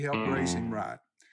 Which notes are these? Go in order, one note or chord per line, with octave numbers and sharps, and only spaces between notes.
A2
F#2
F2